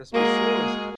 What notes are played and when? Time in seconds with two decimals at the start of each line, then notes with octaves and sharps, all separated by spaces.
0.14 G#3 A#3 F#4 G#4 A#4